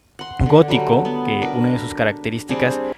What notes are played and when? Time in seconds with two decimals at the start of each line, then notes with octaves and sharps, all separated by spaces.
0.19 F#5 C6
0.46 D3 D4
0.68 F#3 G3 A3
1.05 B3
1.42 D4 A#4 B4
2.49 G3 C4 D4 G#4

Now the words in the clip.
gótico, que una de sus características